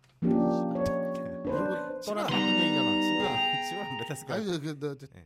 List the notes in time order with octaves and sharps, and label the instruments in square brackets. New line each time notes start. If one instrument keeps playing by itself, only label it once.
[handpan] F3 A#3 C#4 D4 G4
C#5
D4 B4 C5
[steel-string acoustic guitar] G3 B3 D#4 [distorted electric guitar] A#5 C6
[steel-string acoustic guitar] G#4 G5